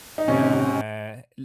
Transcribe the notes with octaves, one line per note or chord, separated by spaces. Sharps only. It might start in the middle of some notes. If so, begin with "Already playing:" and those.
D#4
C3 C#4
C3